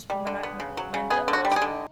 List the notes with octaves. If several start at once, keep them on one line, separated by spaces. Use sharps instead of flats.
G3
D3
B3
C#3
F#3
C#3
B3 G#4
D3
F#4
G3
G4
G#4
D3